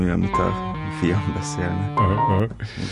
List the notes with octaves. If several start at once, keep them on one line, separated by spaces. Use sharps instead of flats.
G3
F#3 C6
D#3
D#3
D3
C6
A#5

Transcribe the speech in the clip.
olyan, amit a fiam beszélne. Aha, aha.